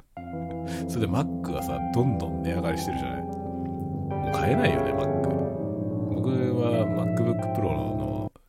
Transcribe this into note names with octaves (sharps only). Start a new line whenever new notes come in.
F2 F5
E3
E3
F2
F2
F2
F2
G3
F2 G5
F5
F2
G5
F2
G3
E3
F2
E3
F2 G#5
F2 G5
G3
C#3
G3
F2
G1
G1
G1
G3 G5
C#3 G5
F5
G1
E5
C#3
G1 C#5
C#3
F2
G3
A#1
G#2
A#1
A#1
G#2
G#2
F3
A#1
A#1 E5
A#1
A#1 E5
A#1
F3 G5
A#1
G#2
A#1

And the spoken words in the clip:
それで Mac はさ、どんどん値上がりしてるじゃない？もう買えないよね、Mac。僕は MacBook Pro の